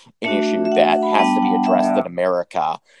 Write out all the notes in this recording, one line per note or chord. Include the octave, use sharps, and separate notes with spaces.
A3 D4 F#4 E5
E5
F#5
B5
A5
G3 B3 D4 G5
F#5
E5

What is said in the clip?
an issue that has to be addressed Yeah. in America.